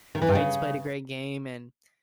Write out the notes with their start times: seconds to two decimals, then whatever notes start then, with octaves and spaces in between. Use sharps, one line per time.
0.15 D#3
0.22 E3
0.28 G2
0.35 C#3